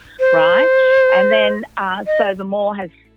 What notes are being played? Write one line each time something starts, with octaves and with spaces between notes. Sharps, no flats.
C5
D#5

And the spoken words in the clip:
right? And then, uh, so the mall has